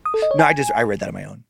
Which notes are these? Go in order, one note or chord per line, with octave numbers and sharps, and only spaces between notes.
D#6
A4
D#5
C#5
G#5